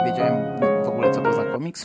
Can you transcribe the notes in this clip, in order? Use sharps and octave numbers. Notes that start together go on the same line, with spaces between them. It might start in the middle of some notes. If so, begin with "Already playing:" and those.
Already playing: F3 F#5
C#3 D#5
G#3 C#5
C#3 C5
A#4